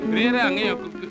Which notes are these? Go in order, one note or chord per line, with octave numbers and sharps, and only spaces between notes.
A3
B3
C#4
B3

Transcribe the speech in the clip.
Rere ang'eyo